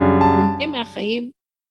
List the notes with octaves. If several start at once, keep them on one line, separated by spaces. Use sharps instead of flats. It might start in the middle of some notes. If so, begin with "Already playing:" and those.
Already playing: F#2 C#3 G3 D4
A5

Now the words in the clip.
הוא נהיה מהחיים,